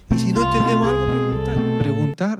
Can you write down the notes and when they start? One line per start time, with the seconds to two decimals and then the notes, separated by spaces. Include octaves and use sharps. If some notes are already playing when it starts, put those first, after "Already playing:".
0.11 B2 A3 C4
0.35 C2 F4
0.60 B2 A3 C4
0.83 C2 G#4
1.08 B2 A3 C4
1.32 C2 A4
1.56 B2 A3 C4
1.80 A2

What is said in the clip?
Y si no entendemos algo, preguntar. preguntar.